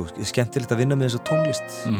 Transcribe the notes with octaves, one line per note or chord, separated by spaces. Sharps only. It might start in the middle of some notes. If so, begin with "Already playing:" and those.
Already playing: A#2 A3 C4
C#3 F3 A#3 F4
A#2 F#3 C4 D#5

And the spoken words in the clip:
og skemmtilegt að vinna með þessa tónlist Mm.